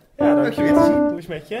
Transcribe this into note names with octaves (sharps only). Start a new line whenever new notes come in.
D4
D4
D4
E4
D4
D4